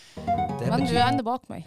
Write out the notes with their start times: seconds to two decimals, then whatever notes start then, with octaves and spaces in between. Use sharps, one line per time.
0.17 D#2 D#5
0.27 F5
0.33 D#2 F#5
0.49 C#3 G#5
0.64 F3
0.81 A#2 F#5
0.96 A#2 F#5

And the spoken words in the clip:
det Men du betyr- du ender bak meg.